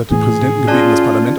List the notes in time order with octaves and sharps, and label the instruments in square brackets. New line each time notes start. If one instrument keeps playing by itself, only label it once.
[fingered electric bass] A2 E3 [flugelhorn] G#4
[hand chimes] C#4 D5 A5 [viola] F4